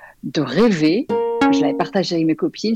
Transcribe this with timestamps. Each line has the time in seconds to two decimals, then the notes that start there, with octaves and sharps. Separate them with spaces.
1.09 A#3 A#4
1.41 C#4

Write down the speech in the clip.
de rêver. Je l'avais partagé avec mes copines.